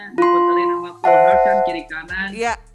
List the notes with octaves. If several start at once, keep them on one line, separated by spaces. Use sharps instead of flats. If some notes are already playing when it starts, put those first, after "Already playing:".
F4 C6
C5 E5 F#5 A5